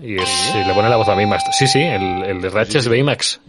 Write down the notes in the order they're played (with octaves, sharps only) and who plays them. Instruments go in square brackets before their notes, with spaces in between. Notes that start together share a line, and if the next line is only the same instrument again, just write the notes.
[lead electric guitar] G5 C6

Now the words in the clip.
Y es, ¿Sí? y le pone la voz a Baymax. Sí, sí, el, el de Ratch es Baymax.